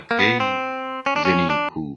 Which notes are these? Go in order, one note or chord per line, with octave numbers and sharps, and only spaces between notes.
A#3
B3
C4
C#4
D4
C#4
D4